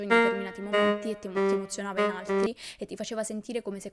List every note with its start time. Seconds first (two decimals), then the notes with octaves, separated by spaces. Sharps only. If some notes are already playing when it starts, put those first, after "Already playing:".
0.11 A#3
0.73 G#3
1.36 G3
1.98 G#3
2.29 G3